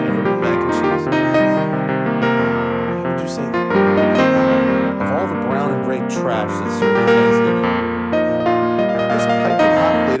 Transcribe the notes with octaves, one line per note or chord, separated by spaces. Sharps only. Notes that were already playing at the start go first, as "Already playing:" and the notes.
Already playing: C3 D#3 A#3 D#4 D#5
G3
F3 G3 G4
F2
F4
F2
D#4
A#3
G4
D#3 F4
C3
D#4 D#5
C3
D#4 D#5
G3
D#3
C3
C3
A#3
C3 A#3 A#4
F2
F2
F3
F3
C3
C3
A#3
F3 F4
G2 G3 G4 A#4
G2
D#4 D#5
A#3
D#5
D#3 C4 C5
F2
A#3
G3
G3
G2
G2
A#3
G3
C3
C3
A#3
F3
G2
G2
A#3
G3 A#4
A#2 G4
A#3 A#4
A#2
A#3
F3
F2
F2
A#3
F3 D#4 D#5
A#2
D#5
A#2 F4 F5
A#3
G3 D#5
F5
A#2 D#5
A#2 F5
D#5
A#3 F5
F3 D#5
F5
F2 D#4 D#5
F2
A#3